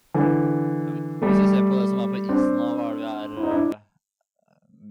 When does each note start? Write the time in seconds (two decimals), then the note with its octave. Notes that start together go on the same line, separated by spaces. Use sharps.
0.14 D3 E3
1.22 G3 A3
2.29 C4 D4
3.37 E4
3.43 D#4
3.51 D4 E4